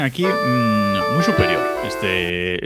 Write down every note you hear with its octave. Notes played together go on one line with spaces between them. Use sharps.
A4 B4 D5
A4
G4
E4
F#4
F#4
E4 C5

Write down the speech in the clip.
aquí mmm, muy superior este,